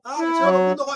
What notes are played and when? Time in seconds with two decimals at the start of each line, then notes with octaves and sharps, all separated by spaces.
0.19 E4
0.42 F#3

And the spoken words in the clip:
Ah, que se todo el mundo.